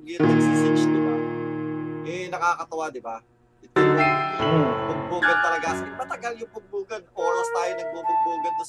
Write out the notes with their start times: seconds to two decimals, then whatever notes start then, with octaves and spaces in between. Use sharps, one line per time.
0.19 A#2 D#3
3.76 D3 F#3 D#4 F#4 E6 A6
3.97 E5 G5 E6 C7 D#7
4.39 F#1 A2 A3 E6 F#7
5.22 G#5 D6 F6 F#6 G#6 A6
5.66 F#2
7.18 A#4
7.63 E5
8.04 A5
8.43 A5